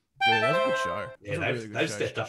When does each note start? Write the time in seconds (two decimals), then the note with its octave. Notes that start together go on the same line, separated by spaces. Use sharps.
0.21 G5
0.32 A5
0.42 E5
0.53 C5